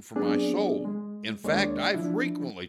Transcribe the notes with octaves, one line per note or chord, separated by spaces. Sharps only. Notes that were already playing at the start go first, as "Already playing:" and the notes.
F#3 B3 C4 D4 G#4 D5
G#3
D#2 G#3 A#3 D4 C#5 D5
F3 D4 E4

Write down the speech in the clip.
for my soul. In fact, I frequently